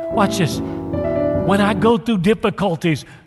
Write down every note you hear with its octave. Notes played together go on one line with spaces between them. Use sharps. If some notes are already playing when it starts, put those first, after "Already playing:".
Already playing: E4 E5
A1 A2 G3
F#1 F#2 E3
F#1 E2 B2 D5
E5
D4 D5
G1 G2 F#3